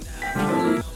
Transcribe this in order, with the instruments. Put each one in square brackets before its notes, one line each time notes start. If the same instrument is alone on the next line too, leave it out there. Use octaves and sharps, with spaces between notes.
[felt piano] G5 B6
D3 F3 G3 F4
F3 A3 C4 E4
A#3 E4